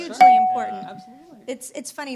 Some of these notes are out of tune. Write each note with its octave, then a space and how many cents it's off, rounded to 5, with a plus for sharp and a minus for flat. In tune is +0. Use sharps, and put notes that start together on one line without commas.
F#5 +5